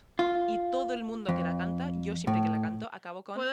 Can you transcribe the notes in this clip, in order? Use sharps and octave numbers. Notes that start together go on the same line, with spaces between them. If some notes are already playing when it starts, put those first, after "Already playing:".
F4
F2
A2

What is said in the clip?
Y todo el mundo que la canta, yo siempre que la canto, acabo con ¿Puedo